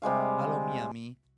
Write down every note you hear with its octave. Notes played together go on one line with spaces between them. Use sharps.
C3 G3 G#3 F5